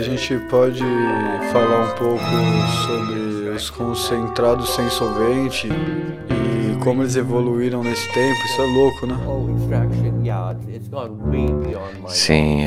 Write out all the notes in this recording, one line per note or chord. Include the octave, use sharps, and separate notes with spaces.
E4
C4 G4 A#5 G6
G4 C#5 A5 D6
A3 C4 D5 C7
C5 F5 B5 C6 D#6
A#2 E3 G#5 D#6 E6
F#4 G4
C5
D#3 F3
C3 F#3
A#4
A#5
A#1
D2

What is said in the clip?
gente pode falar um pouco sobre os concentrados sem solvente E como eles evoluíram nesse tempo, isso é louco, né? Sim,